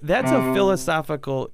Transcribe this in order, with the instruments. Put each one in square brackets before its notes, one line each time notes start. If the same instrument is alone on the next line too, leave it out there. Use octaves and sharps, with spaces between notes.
[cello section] C3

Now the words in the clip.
that's a philosophical